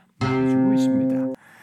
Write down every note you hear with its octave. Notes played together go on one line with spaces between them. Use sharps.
C3